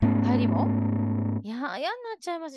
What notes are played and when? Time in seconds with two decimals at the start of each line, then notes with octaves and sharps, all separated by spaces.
0.02 G#2 A3 B3 C#4